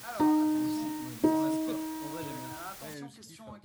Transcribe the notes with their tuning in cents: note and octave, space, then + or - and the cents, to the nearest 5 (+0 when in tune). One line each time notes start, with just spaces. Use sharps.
D#4 -20
D#4 +25